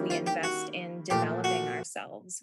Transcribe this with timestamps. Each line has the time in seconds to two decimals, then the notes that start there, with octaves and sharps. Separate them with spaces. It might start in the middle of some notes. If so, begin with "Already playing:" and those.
Already playing: D#3 G3 A#3 C#4 E4
0.10 F4
0.27 G4
0.43 F#4
1.10 A#2 F3 A3 G4
1.44 F#4